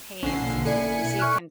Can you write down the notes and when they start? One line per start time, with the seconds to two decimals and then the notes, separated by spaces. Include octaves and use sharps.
0.23 A#1 D3 C#4 G#5 C7
0.41 B2 A#3
0.65 E4 A4 D5 G#5 C#7
1.19 C#6 F6 F#6